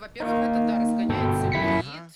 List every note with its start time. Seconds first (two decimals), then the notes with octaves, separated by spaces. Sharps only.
0.20 A#3 D#4
1.09 G1 B2 A4 G5
1.52 F#2 E4 B6 C#7